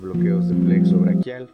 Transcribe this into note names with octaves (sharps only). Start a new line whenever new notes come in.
F3 A#3
G3 C4
F3 A#3
G3
F3
G3